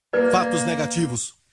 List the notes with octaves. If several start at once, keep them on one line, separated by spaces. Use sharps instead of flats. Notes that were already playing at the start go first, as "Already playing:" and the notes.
A#3 B4 D5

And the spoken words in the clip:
Fatos negativos.